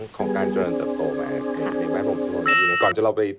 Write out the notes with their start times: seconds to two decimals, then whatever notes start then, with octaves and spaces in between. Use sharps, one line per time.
0.20 G3 B3 G#4
0.67 C4 D4 G#4
2.46 E6 A#6 E7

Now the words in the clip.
ของการเจริญเติบโตมาในค่ะในแวดวงเทคโนโลยีเนี่ยก่อนจะเราไป